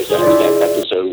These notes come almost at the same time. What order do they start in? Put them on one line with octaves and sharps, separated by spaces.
G#4 C5 F4 D5 E4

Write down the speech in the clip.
as that, that episode